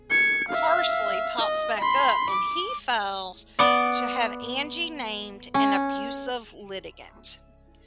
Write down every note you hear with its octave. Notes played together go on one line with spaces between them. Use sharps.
G#6 C#7
E5 F5
D#5
B5 C6
D6
B3 D5 F#5
C#4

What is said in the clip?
Parsley pops back up and he files to have Angie named an abusive litigant,